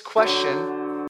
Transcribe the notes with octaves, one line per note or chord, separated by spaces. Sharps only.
D3 F#3 C5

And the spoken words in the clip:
question